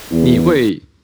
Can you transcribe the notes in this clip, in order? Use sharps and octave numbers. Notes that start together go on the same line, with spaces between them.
E2